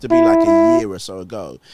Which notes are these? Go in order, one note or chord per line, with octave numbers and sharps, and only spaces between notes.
E4
E4